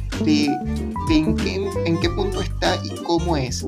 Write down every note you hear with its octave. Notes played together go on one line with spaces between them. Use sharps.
A3
F#5
A3
B5
D#4
A3
G3
G4
B4
G3
F4
F#4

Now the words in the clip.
de, en, qué, en, qué, punto está y cómo es.